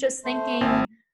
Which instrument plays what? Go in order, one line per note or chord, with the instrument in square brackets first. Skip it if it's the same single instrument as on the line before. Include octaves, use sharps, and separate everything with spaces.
[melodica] A3 C5
[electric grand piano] G#1 C4 [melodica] E4 G#5 A5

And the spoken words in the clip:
just thinking,